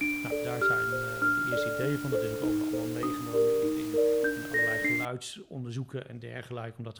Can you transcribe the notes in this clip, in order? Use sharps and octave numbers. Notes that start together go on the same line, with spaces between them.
D4 D7
A4 D5
G4 F6
C5
D4 F6
A4 D5
D4
A4 C5
D#4
A4 C5
D4 D#6
G4 A#4 D5
D#4
A#4 D5
D4 G6
A4 D5 A#6
D4 C7